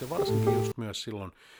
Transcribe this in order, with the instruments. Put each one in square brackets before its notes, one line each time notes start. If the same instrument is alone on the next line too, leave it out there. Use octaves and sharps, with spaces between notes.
[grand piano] G4
[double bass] A2 [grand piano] A4
[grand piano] G4